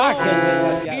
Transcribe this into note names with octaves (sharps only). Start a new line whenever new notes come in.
C#3 E3 F3 E4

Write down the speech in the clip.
salvaje el desgraciado.